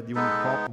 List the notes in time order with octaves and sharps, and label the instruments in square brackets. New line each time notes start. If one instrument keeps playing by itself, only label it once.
[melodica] G#3 B3 D#4 A4 B4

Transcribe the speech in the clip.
de um copo